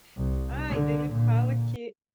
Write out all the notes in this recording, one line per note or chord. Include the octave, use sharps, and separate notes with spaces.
C2
D3
A#2